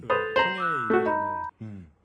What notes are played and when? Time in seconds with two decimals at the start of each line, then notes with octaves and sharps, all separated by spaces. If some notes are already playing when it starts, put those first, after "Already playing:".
0.10 A4 B4 C5 D#6 A6 F7
0.36 C5 A#5 C7 F#7
0.58 D6 E6 F#6
0.90 A3 F#4
1.06 D#4 A#5 B5 G6